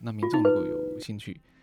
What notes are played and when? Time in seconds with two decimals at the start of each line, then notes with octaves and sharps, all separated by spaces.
0.23 F4
0.34 D#4
0.45 B4